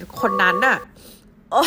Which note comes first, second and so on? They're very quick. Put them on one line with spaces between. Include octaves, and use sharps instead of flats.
C#6 B4 D6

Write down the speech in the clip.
คนนั้นน่ะ